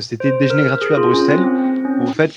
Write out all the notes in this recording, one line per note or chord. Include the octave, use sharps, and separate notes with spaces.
C5
A#4
G#4
F4
C#4
C4
C4
C4
C#4